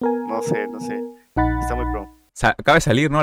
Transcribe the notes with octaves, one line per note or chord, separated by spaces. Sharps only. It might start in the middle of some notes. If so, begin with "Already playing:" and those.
B3 A#4 G#5
A#1 D#4 F#5 B5 A6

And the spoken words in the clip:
no sé, no sé, está muy pro. acaba de salir, ¿no?